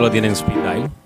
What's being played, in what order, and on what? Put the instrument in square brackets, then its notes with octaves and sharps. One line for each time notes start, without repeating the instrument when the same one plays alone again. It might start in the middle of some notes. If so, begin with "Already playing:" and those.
Already playing: [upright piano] D#2 D#3 G3 D5 F5
D#2 D#3 G3